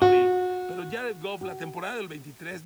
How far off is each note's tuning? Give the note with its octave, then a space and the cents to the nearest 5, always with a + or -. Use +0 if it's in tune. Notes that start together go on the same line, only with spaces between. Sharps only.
F#4 -25
F#4 +40